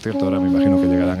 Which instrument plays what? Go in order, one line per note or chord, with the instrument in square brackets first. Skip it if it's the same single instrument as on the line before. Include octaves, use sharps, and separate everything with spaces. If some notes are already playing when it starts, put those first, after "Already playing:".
[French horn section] C#4